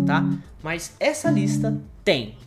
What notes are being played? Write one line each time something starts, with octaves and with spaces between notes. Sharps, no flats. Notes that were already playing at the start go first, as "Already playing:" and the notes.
Already playing: D3 F#3 C#4
C#3 G#3 D4